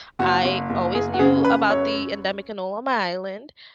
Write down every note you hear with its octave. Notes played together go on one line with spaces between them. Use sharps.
F#1 F#4
F#1
F#1
F#1 G#4
F#4
C#3 G#4
C#3 B4
F#2 C#5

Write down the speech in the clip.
I always knew about the endemic anole on my island,